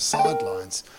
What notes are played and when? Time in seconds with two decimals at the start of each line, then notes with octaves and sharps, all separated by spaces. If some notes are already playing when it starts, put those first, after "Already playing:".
0.13 A5
0.19 G5
0.25 A#4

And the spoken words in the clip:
sidelines